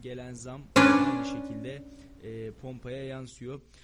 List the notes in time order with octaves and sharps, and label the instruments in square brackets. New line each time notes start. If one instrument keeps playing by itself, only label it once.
[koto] C#4 D4 B4 D5